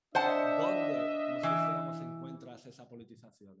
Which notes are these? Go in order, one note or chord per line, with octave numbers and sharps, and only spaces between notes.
D4 C5 D#5 E5 F#5 A5
E3